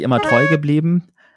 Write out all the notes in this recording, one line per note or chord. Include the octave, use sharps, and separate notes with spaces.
G#4
D#4
C#5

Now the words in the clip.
immer treu geblieben.